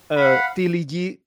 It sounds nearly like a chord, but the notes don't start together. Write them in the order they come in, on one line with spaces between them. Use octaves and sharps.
B5 F#5 F5